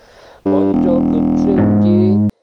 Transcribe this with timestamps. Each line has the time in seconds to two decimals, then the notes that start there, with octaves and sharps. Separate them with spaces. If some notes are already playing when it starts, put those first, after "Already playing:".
0.46 G2
0.73 E1
1.58 G#2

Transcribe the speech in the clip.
먼저 그 출애굽기